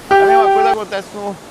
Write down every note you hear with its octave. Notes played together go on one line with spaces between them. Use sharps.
G4 G5
G5
G5